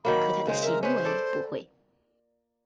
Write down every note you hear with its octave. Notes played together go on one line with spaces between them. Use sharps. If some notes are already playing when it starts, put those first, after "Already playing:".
D#3 F#3 A#3 B5
C#3 G#3 C5
A#4 E5
C#4 G#4 B4 C5
A4 D5